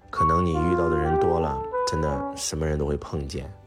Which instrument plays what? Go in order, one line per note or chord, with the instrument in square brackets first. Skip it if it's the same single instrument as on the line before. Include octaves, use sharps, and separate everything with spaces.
[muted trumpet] C#6
F4
G4
A4
B4
C#4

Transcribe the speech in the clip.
可能你遇到的人多了，真的什么人都会碰见。